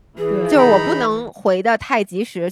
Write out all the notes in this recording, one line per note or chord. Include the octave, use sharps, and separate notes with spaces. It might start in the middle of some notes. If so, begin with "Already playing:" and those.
E3 G#4
D#4 A#5 B5